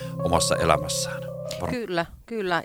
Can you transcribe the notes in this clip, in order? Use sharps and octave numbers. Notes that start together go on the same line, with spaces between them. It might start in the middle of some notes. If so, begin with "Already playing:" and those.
Already playing: C#2 C3 E3 C5
C#5
C5
D5
D#5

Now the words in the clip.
omassa elämässään. Varm- kyllä, kyllä.